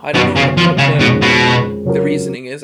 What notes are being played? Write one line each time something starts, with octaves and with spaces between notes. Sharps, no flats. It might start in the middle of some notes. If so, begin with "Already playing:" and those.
F#2 B2 D#3 F#3 B3 F#4
C#3
F3
C#3
F2 B2 D#3 G#3 C#4
B2
C#3 F#3 C#4 F4 A#4